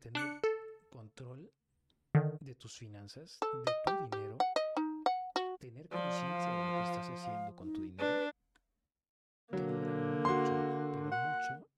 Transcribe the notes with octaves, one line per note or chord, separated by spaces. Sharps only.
D4 F#6 C#7
A4
D3 D#3
A4
D#5
G4
G4
F#5
D#5
D#4
F#5
F#4
F3 D5
F5
F5
D#4
D4 B4
D3 F#3 A#3
F#4 C6
F#5